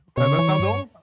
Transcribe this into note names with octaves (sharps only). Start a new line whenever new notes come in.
B2 C#5
C#3
E3
D#3
G2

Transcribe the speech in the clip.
Eh ben, pardon?